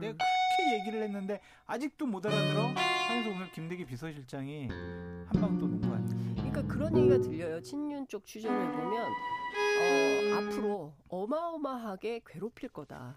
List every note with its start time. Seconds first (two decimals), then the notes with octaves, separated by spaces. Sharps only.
0.21 F#5
2.28 D3 F#3 D#5
2.76 F4 F#4
4.69 F2
5.34 F3 F#3 D4
5.83 A#2 F#3
6.36 B1 G#2 D3
6.94 B2 F#4
8.45 B3 D4
8.84 B5
9.52 G#4 G#5
9.88 C#4
10.18 G#3